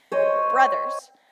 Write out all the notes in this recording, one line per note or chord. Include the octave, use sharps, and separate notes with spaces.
C5 C#5 D#5